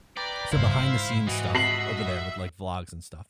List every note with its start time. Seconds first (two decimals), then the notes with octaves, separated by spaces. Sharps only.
0.17 B4 D5 G5 A#5
0.52 G2 C#3 E4 C5 F5
0.77 G#2
1.27 E3 F#4 D#5
1.55 E5 C7 F#7